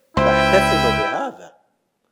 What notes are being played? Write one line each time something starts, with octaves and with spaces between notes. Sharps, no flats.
C#2 E4 B4 C5 E5 G5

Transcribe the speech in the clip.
تحتفل بهذا.